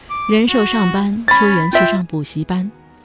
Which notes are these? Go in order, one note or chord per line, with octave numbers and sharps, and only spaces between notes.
D6
F#4
C#4 B5 A6
F4 E5 G5